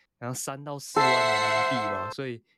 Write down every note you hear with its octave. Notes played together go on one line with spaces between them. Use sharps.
A4 C5 E5 F#5 C7